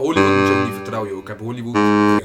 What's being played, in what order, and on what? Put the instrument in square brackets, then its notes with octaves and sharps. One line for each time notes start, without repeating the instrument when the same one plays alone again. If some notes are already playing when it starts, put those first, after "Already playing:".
[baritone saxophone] G2
G#2